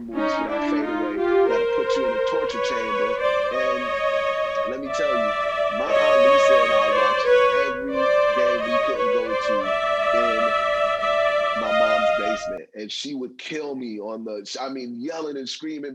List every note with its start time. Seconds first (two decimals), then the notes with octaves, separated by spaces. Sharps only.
0.15 C#4 D#4
0.48 D4 E4
0.82 D#4 F4
1.16 F4 G4
1.50 A#4 C5
2.52 B4 C#5
3.20 C5 D5
3.54 C#5 D#5
4.90 D5 E5
5.91 C#5 D#5
6.92 C5 D5
7.26 B4 C#5
7.94 C5 D5
8.62 C#5 D#5
8.96 B4 C#5
9.30 C5 D5
9.63 D5 E5
10.99 D5 E5
11.67 D#5 F5